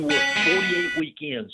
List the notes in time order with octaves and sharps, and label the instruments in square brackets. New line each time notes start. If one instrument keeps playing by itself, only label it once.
[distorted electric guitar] C#4 [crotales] F#6 B6 F#7
[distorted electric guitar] G#3
B3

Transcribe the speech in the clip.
worked 48 weekends